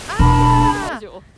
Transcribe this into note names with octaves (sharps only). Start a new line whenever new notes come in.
E1 D4 A5 B5